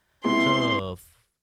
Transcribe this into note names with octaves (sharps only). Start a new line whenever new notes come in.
C3 G#3 B3 E4 C6